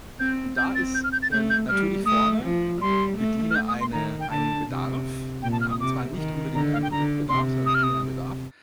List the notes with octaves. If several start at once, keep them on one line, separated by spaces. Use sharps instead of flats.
C4 G6
C4 G6
A6
G6
F6
G6
A6
A3 G6
G6
G3 F6
A3 D#6
F3
G3 C6
A3
F6
G6
D#6
C6
D#3 A#5
G5
D3 A5
C3
A#2 G5
A5
F6
D#6
C3 D6
D#3
D3 A#5
F5
G5
D3 A#5
C3 C6
D#6
F6
D#6